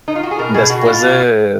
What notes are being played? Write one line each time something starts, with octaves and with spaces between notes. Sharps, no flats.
D#4
F4
F#4
G#4
B2 A#4
B2 G#4
B2 F#4
B2 F4
A#3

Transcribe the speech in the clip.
después de